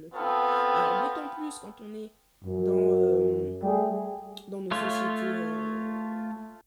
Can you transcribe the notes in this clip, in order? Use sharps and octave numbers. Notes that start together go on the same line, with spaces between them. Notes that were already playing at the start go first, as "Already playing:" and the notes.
B3 C4 F4 A4
F#2
G3 A3 G4 G#4
A3 F4 C#5